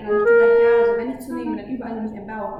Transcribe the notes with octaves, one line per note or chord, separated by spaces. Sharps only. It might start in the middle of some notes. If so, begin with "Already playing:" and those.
G#4
A#4
E4
D#4